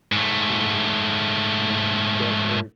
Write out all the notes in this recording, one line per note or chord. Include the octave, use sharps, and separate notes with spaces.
G#2 A3